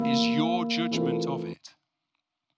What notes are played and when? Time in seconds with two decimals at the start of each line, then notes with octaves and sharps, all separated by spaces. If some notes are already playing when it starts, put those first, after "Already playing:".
Already playing: C3 E3 A3 A#3
0.91 E3 A3 C4 F4 A#4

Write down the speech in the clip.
is your judgment of it.